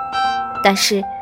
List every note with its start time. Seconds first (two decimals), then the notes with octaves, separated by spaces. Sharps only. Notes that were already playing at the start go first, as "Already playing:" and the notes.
Already playing: E6
0.13 G5 E6
0.55 E6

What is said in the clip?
但是，